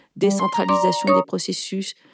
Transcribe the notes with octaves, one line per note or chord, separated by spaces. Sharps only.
G3
C6
A#5
D5 C6 D6
C#5 C#6 D#6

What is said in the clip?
décentralisation des processus